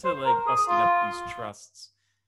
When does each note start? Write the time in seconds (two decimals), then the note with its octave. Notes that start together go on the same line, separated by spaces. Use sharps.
0.05 C5
0.26 A#4
0.47 G#4
0.68 F4